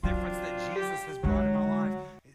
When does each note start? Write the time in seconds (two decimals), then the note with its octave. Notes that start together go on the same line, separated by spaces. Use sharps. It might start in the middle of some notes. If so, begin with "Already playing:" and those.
0.03 F#3 C4 D4 F4
0.76 G4
1.24 D3 F#3 G#3